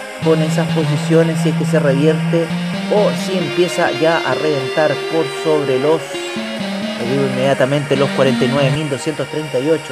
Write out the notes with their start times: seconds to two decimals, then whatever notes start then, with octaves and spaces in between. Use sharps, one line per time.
0.22 E3
0.69 E3
0.83 D3
0.96 E3
2.50 F3
2.73 G3
2.96 F3
3.19 G3
3.41 F4
3.87 F4
4.32 G4
6.14 F4
6.36 A3
6.60 G3
6.82 A3
7.05 G3
7.95 G3
8.26 A#3
8.57 D3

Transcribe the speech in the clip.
con esas posiciones si es que se revierte o si empieza ya a reventar por sobre los, les digo inmediatamente, los 49.238.